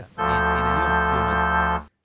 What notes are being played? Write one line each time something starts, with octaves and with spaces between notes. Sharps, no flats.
D2 F3 A4 G6